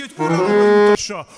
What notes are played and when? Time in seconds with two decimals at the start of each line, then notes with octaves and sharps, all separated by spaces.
0.19 D#3
0.28 E3
0.38 F#3
0.47 G#3